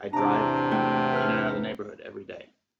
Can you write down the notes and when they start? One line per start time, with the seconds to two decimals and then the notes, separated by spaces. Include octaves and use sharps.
0.13 E2 A2 C3 D4 A#5 D6
0.71 A3 F#4 G5
1.13 B4 F6